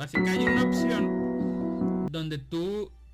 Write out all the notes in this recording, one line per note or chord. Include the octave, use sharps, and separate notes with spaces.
F#3 B6
B3
A#6
F#3
E4
F#3
B3
F#3
E4
F#3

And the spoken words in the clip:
Así que hay una opción donde tú